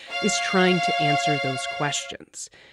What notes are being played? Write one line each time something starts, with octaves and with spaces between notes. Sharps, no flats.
C#5 F5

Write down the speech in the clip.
is trying to answer those questions.